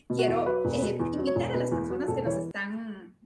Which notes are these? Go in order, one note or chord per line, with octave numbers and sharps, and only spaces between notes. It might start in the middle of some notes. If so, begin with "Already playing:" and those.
B2
F#4
E2
F#3 B4
E1
B2
E2
F#3
C#5
E1
B2 B4
E2
F#3
E1 A4
E3 C#5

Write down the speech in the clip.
quiero eh, invitar a las personas que nos están,